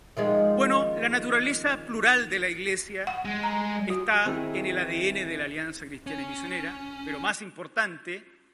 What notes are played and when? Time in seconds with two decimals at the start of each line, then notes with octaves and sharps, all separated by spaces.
0.17 D#3 F3 G#3
3.07 F#5
3.25 G#3
3.43 A#5
3.90 F#4
4.24 D#3 C4 D#4 E4 G#4 D#5
6.07 C#4